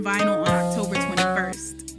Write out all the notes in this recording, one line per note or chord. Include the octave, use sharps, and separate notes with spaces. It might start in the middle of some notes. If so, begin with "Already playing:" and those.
D#4
F3
C#4
F#3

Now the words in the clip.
vinyl on October 21st.